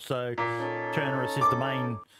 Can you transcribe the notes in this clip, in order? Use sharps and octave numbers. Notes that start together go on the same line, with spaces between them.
A#2
C#4 D#4 A4
D6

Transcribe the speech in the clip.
So, Chernarus is the main